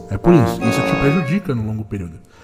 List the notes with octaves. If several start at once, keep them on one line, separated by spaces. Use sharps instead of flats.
A1 A#2
A1 F#2 F#4 C#5 D#6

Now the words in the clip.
É por isso. Isso te prejudica no longo período.